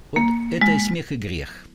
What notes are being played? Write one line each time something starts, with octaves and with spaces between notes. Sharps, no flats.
A#3
G#3